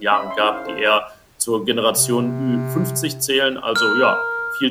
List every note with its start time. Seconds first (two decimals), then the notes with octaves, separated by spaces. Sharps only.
0.12 C#4 D#5 E5 B5 C6
0.27 E5 C6
0.40 C#4 D#4 E4 G#4 C5
0.53 F5
0.66 A4 C5
0.83 A4 C#5 D5 B5
1.95 C3
3.76 A#4 F6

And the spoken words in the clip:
Jahren gab, die eher zur Generation Ü50 zählen. Also ja, viel